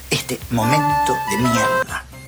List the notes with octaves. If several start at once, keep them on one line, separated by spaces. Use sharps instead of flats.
D4
A5
B5
E5
C5